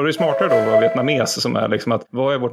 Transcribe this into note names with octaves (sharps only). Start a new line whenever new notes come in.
E5
C#5
C5
E5